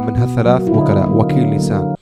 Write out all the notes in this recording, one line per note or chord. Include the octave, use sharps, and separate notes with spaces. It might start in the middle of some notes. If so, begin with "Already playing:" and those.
Already playing: B3
B2
F#3 A#3
E4
D3 D#4
F#3 A#3
D3
F#3 A#3